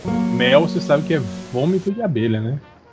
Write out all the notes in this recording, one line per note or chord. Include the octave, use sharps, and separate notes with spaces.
F#3 A#3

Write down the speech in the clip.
Mel, você sabe que é vômito de abelha, né?